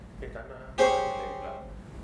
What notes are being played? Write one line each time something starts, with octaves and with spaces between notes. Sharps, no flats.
G4 G#4 C5 C#5